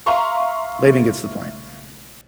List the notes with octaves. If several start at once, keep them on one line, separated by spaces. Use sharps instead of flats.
E5 F5 A#5 C6 C#6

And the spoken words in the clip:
Laban gets the point.